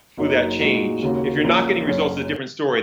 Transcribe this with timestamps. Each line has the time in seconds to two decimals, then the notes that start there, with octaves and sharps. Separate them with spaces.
0.17 F#1 F#2 F#3 A#3 D#4
0.60 A#2 G#3 D#4 F#4
1.02 D#2 C#3 A#3 F#4
1.43 A#1 A#2 A#3 C#4
1.86 F#1 F#2 F#3 C#4